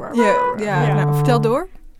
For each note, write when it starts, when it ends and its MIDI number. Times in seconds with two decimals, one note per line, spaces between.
0.18 0.50 71
0.67 1.51 50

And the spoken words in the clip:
Ja, ja, nou, vertel door.